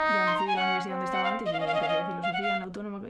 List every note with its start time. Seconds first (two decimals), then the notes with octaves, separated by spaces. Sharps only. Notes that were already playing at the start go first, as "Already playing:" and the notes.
Already playing: D#4
0.27 C6
0.37 A#5
0.47 G#5
0.56 C#4 F#5
0.90 C4
1.13 F#5
1.24 F5
1.45 D#5
1.53 F5
1.57 C#4 D#5
1.67 F5
1.74 D#5
1.82 F5
1.88 D#5
2.23 F5
2.33 F#5
2.42 F5